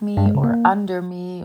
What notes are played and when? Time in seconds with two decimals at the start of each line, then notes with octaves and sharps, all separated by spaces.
0.17 G2
0.26 G#3
0.35 C#3
0.44 A#3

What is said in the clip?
me or under me